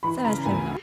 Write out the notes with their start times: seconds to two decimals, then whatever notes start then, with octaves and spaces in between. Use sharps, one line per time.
0.03 E3 B5
0.24 C#3 A#5
0.45 D2 G#5